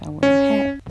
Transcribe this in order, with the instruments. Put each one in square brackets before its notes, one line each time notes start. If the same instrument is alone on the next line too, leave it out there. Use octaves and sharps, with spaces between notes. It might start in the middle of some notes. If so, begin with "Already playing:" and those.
[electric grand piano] C#4